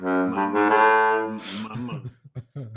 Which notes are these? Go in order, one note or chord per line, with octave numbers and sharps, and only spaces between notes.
F#2
G2
G#2
A2